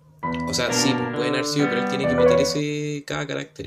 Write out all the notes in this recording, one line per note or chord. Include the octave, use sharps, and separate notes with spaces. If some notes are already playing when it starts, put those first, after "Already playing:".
E2 B5
B2 A#3 D4 A#4
D3
G3 B3
E2 D5
B4
C#5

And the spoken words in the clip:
o sea, sí, pues pueden haber sido, pero él tiene que meter ese cada carácter,